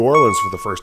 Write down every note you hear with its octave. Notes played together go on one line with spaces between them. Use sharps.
C#6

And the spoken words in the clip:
Orleans for the first